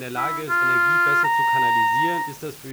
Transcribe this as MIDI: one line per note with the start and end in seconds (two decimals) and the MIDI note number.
0.17 0.37 64
0.50 1.20 65
1.24 2.32 82